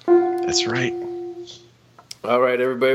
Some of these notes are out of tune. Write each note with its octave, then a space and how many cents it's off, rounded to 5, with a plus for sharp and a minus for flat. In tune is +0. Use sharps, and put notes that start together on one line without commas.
F4 +0 F#5 +0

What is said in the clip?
That's right. All right, everybody.